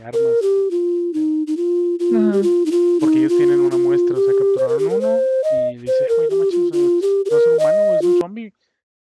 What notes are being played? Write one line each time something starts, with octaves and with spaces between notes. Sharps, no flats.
A#4
G4
F4
D#4
D#4
F4
F4
G4
F4
D#4
F4
D#4
F4
F4
G4
C5
A#4
G4
A#4
C5
D#5
C5
A#4
G4
F4
F4
G4
G4
A#4
D#5
F4